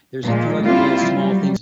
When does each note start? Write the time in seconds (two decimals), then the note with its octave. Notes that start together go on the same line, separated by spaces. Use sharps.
0.25 A#2 F3 G#3
0.66 G3 A#3 C4 E4 F4
1.18 F#3 G3